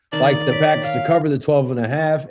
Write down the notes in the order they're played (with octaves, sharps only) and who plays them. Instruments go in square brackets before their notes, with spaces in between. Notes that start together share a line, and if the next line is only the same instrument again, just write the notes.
[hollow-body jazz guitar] D#3 [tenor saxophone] D5
[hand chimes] C#5 B6 D7
[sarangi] F5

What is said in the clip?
like the Packers to cover the 12 and a half.